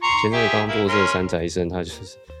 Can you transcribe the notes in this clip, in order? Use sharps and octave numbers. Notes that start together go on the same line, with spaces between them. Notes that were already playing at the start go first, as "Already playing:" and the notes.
A#5 C6 C#6
G4 G#4 E5
A#3 E4
C#4 A#4 C6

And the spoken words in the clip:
前阵子刚做这个山宅生，他就是